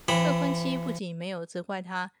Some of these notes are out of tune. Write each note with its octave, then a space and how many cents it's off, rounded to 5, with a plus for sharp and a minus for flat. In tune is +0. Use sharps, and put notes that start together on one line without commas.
E3 +40 C4 +20 B5 +0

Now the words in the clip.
未婚妻不仅没有责怪他。